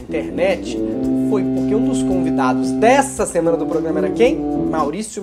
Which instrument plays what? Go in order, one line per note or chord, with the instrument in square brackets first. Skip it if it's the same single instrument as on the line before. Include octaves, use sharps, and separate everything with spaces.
[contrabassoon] E2
F#2
G2
B2
A2
C3
E3
D3
E3
F#3
D3
E3
D3
E2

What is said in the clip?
internet foi porque um dos convidados dessa semana do programa era quem? Maurício